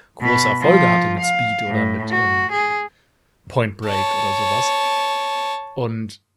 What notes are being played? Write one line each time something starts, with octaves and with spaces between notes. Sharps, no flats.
B2 B4
F3 F4
F5
A2
F#4
G#4
C#5 A5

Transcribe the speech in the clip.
große Erfolge hatte mit Speed oder mit ähm, Point Break oder sowas. Und